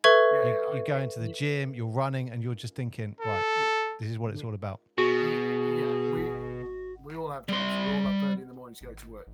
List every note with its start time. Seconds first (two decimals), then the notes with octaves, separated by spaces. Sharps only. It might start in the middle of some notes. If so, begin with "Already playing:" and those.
0.04 A4 B4 E5 C#6 G#6
3.21 A4
4.98 B2 F#4 G#4
7.49 G3 C6